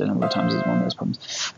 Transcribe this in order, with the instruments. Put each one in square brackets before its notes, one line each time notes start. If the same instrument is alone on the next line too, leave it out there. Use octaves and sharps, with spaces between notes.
[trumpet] C5 [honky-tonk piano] E5 F5 D#6